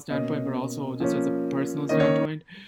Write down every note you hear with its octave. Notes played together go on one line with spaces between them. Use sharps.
B2 A#3 C#4 D#5
F3 A#3 C#4
D#3 A#3 C#4 D#5
C#5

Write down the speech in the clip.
standpoint, but also just as a personal standpoint,